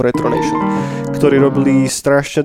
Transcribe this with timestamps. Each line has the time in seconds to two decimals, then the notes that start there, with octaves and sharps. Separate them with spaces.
0.14 D#3 B5
0.25 A#3 A#5
0.35 A5
0.45 D#3 A#5
0.55 C6
0.60 G3 B5
0.76 C#3
0.92 A#3
1.07 C#3
1.22 F3
1.37 C3 C6
1.52 G3
1.68 C4